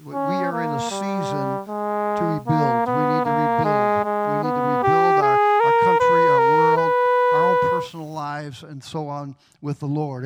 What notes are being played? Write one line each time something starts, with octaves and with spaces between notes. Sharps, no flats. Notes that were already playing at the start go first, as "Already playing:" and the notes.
C#4
A#3
G3
G#3
A#3
B3
A#3
G#3
G#3
B3
G4
G#4
A#4
B4
A#4
B4